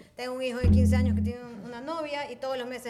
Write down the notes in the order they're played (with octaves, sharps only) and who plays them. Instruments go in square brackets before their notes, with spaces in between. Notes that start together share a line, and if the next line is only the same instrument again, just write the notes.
[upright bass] F2 G#3